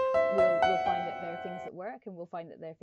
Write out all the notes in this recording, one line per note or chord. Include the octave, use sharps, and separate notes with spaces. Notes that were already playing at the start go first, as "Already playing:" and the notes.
Already playing: C5
E5
E5
F#5
G5